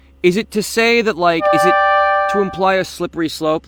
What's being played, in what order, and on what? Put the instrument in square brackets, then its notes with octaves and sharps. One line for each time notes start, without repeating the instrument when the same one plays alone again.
[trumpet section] D5 G5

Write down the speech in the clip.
is it to say that like is it to imply a slippery slope?